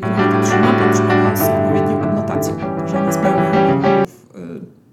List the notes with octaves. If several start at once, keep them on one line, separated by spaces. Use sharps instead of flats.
A2
G3 D4 F#4
A2
G3 D4 F#4
A2
G3 D4 F#4
A2
G3 D4 F#4
G2
D3 A3 E4 G4
G2
D3 A3 E4 G4
G2
D3 A3 E4 G4
G2
D3 A3 E4 G4
E3
G3 C#4 G4
E3
G3 C#4 G4
E3
G3 C#4 G4
E3
G3 C#4 G4
C#3
G3 C#4 G4